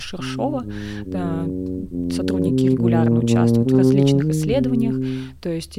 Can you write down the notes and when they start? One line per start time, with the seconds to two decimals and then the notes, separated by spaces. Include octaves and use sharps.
0.19 C3
0.62 G#2
1.06 F#2
1.92 F2
2.21 F#2
2.49 C3
2.79 A#2
3.22 A#2
3.65 C3
3.93 C#3
4.22 D#3
4.51 C3